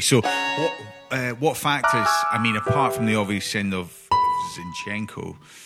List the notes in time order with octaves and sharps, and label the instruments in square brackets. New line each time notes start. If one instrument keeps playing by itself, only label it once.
[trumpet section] C#4 A#5 [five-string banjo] G#4 F#5 [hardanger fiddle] C#5
[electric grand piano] E5 A5 A#5 D6 F6 F#6
G#5 C#6 E6 G#6
G4 B4 E5
[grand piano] B5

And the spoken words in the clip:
So what uh, what factors? I mean, apart from the obvious sin of, of Zinchenko,